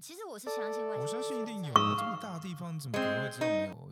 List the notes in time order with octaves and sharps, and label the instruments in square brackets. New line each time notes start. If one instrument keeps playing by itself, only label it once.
[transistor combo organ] A4 D5
[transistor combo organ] G#2 D#6 E6 [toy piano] C#6
[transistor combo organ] F5
[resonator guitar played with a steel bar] G#3 C4
D#4